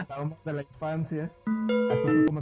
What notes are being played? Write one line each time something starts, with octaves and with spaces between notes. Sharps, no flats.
A3
B4
A4
D#4